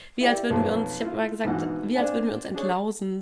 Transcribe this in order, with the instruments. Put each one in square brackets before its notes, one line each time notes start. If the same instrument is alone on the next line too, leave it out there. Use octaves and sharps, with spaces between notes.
[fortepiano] E4 G4 D5
B1 F2 D#3 F3 A#3 B3
E4 F4
G#2 B2 D3 E3 F#5
C4 D4 D5 F5 G#5
D4 G#4 C#5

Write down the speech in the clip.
wie als würden wir uns, ich habe immer gesagt, wie als würden wir uns entlausen,